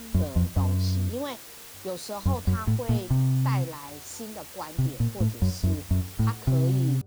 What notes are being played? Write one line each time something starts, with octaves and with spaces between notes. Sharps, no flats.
F#2
F2
F#2
F#2
F#2
A2
A#2
C3
C3
A#2
A2
F#2
F#2
F#2
A2
C3